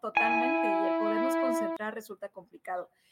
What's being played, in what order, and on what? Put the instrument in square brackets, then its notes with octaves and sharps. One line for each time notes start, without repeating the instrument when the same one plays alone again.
[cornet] E4 [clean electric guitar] G#5